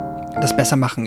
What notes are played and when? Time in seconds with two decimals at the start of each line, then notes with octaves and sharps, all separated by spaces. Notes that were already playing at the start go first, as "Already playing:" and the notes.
Already playing: D#2 C#3 G3 F5
0.36 A2 E3 A3 F5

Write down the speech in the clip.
das besser machen.